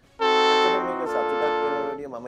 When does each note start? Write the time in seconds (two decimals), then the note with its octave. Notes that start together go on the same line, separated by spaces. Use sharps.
0.20 C4 D#4 F#4 A4
1.06 A#3 D4 F4 A4